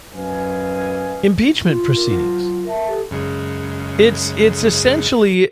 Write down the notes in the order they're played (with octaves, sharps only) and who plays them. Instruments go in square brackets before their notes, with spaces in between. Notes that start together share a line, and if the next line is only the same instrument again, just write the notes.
[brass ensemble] F#2 B4 D#5 F5 G#5
[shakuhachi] F4
[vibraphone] A#4
F#3
A#4 E5 A5
[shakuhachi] G4 [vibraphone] A4
[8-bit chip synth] F#2 C#3 G#3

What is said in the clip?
impeachment proceedings. It's it's essentially